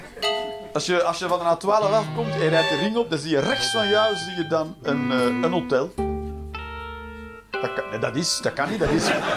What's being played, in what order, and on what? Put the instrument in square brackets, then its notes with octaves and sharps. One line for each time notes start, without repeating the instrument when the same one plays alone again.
[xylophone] G#4 E5 F5 A5 D#6 F#7
[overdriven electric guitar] D#3
[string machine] G4 C#5
[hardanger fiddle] A5
[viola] G5
B3
[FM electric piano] D2 A3 [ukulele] G4
[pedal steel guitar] A4 A#4
[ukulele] G4 [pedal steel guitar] C5 D5 E5 [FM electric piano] F#6